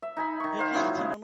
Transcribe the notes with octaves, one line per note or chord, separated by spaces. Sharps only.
E5
D#4 G#5 B5
D#3 C#6
C5 F5
A#2 F#3 E4 G#4
C#3 G#3